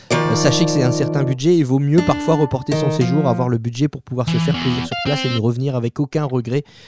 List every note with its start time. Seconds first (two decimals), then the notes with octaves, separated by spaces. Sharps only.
0.10 D#3 F3 D5
1.98 D4
2.72 D#3
3.01 F3
4.28 E3
4.54 E2
4.92 F5
5.06 C4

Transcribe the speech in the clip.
sachez que c'est un certain budget. Il vaut mieux parfois reporter son séjour, avoir le budget pour pouvoir se faire plaisir sur place et ne revenir avec aucun regret,